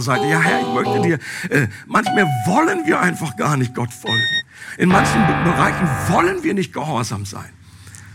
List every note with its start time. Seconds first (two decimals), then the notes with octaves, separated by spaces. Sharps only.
0.14 G3 G#4 C6
0.44 D#3 G3 A#3 B3 D#4 G4
0.84 A#1 G3 G#3 B3
2.06 F#5
4.08 A#6
4.90 G1 D2 G5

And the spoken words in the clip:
Seite, ja Herr, ich möchte dir, äh, manchmal wollen wir einfach gar nicht Gott folgen. In manchen Bereichen wollen wir nicht gehorsam sein.